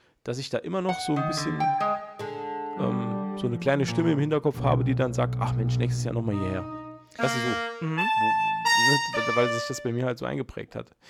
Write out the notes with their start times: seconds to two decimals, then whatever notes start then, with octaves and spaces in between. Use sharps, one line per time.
0.89 F#5
1.16 D#3
1.37 D3
1.60 G5
1.80 G#3
2.19 D3 G#3
2.77 G3
3.51 F3
3.88 A#2
4.54 B1
5.00 B1
6.33 D#4
7.19 A#3
7.98 A5
8.66 A#5
9.14 D5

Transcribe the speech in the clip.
dass ich da immer noch so ein bisschen ähm, so eine kleine Stimme im Hinterkopf habe, die dann sagt, ach Mensch, nächstes Jahr nochmal hierher. Weißt du, so. Mhm. Wo, ne, weil weil sich das bei mir halt so eingeprägt hat.